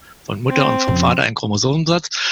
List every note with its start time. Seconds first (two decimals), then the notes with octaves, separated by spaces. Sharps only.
0.49 C4
0.88 F2 C#3